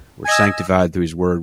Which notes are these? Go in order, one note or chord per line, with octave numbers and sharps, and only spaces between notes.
D#5 G#5 E6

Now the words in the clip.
We're sanctified through His word.